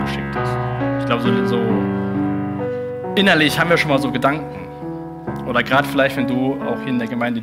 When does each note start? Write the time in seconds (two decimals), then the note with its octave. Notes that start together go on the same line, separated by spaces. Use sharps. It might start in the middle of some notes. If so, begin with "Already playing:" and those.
Already playing: C#2 F#3
0.35 B2
0.80 C#4
1.25 G3
1.70 G2
2.14 D3
2.59 B3
3.04 F#3
3.48 D2
3.92 D3
4.37 B3
4.82 E3
5.27 C#2
5.72 C#3
6.16 C#4
6.61 A3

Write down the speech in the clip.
geschickt hast. Ich glaube, so, so innerlich haben wir schon mal so Gedanken. Oder gerade vielleicht, wenn du auch hier in der Gemeinde